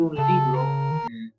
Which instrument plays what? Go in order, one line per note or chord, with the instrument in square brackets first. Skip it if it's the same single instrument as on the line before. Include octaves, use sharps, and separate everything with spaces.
[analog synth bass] C#3 [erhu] A4
[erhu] A#4
[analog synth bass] D#3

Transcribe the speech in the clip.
un libro eh,